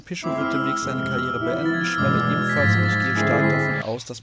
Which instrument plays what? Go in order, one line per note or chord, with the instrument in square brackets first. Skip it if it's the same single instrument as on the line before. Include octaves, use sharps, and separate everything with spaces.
[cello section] G#3 C4 E4 [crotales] D6
[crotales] F6
E6
[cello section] F2 C3 G#3
[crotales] F6
E6
[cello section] F3 B3 E4
[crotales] A6
G#6
F6
E6
[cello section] E2 B2 G#3 [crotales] D6
[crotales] E6
F6
G#6
B6
[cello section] G#2 F3 G#3 [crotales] A6
[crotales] A6
[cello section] D3 G#3 C4 E4 G#4
[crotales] B6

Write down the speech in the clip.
Pischo wird demnächst seine Karriere beenden, Schmelle ebenfalls und ich gehe stark davon aus, dass